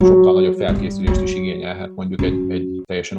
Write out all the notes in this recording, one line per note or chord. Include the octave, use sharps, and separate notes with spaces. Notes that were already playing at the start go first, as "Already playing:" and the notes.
F#3
G3
F#3
F#2